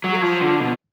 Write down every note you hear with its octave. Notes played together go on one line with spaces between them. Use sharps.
F#3
F3
D3
B2